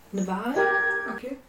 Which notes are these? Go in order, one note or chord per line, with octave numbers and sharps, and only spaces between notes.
G4 A#4 G#6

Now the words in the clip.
Eine Wahl? Okay.